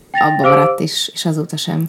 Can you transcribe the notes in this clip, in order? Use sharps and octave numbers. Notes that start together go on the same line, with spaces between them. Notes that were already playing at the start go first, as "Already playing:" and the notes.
G5 A6 A#6 F7
G4 C5 F5 D6 E6 D7